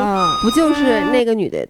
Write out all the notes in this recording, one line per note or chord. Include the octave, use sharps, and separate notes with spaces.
D#6
D4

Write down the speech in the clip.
嗯不就是那个女的？